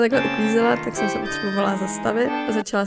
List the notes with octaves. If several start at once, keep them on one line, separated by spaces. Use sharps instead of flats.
C#3 A#3 C4 G5 A5 G#6
D#3 A3 A#3 F4
E4 G4 C5 G5 C#6
D3 D#5 G6 A6
E3 G#3 D#4
B3 D4 A4 G5 A5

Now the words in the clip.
takhle uklízela, tak jsem se potřebovala zastavit a začala